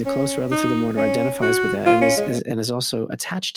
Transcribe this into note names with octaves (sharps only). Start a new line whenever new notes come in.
C#4
D#4
C#4
F#4
F4
C#4
G#3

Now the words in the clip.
the close relative, the mourner, identifies with that and is, is and is also attached